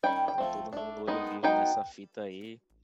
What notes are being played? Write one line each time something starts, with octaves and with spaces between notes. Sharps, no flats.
D#3 G3 C#4 G5
G5
F3 A3 C4
A3 D4
D#3 G#3 B3 D#4
F#3 B3 D#4 G5